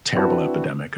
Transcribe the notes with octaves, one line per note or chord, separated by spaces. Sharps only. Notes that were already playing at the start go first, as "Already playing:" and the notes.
C4 D4 E4 F#4 B4 A5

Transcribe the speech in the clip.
terrible epidemic